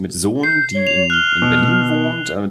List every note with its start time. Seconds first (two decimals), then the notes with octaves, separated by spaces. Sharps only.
0.43 G6 C7
0.74 C#5
0.87 F7
1.10 F6 F#6 G7
1.42 B2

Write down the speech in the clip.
mit Sohn, die in, in Berlin wohnt, äh,